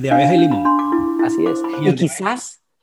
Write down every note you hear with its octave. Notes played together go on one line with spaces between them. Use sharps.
D4 F5
D4
B5
D4 C6
D6
E4
E4
C5 D6
B5
C5